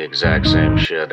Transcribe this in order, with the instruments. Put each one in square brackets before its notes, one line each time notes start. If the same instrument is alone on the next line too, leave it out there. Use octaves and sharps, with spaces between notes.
[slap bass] C2 F#2 A2
[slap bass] D#1 C3 [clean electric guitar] D#4
[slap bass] G#1 G2